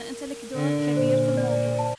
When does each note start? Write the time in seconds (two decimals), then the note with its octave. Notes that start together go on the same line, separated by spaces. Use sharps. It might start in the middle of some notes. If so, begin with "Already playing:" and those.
Already playing: A#4
0.55 D3
0.96 A#2 C5
1.37 D5
1.79 A5